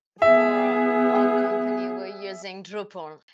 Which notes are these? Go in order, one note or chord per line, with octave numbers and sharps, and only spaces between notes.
B3 G#4 E5